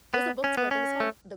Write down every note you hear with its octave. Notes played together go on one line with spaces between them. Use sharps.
B3
C#4
B3
C#4
A3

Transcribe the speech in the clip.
there's a book too. I think it's called The